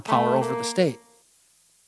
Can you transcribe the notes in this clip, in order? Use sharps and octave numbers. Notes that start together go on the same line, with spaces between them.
A3
A#3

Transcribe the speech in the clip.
power over the state.